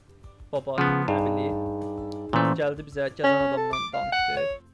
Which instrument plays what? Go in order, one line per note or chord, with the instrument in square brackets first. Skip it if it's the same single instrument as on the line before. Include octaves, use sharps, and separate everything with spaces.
[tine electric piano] C#3 F#5 [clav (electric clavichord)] F3 B3
[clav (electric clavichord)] G2 [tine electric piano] D#4 G#4
[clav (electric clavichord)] A#2 A3 [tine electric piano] E3 C#4 C5
[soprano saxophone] C#4
A4
D6
F5
F#5
C#5